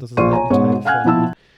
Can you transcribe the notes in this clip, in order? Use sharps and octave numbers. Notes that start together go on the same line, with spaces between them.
A#1 F4 D5 C6 C#6 D#7
C#5 G#5 A#5
G#2 B2 C#5
F5 F#5 G#5 F6 F#6 G#6
B2 F3 E4 A5 E6